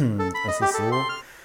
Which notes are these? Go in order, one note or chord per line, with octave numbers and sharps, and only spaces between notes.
A4
B5
D#5
G4
A4
C6
F6